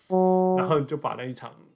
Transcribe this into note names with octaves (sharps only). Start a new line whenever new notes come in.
F#3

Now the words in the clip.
然后你就把那一场